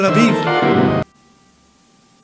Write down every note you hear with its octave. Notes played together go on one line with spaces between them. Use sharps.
D3 D#3 C5 E5 E6
A4 A#4
F4 D5 F#5 C6
D3 F#3 G3 A#3 B3 E4
G#2 C3 F#3
D#2 D#5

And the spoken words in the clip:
la Biblia.